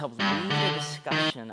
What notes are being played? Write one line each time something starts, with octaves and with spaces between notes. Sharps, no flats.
G2
D3
D#3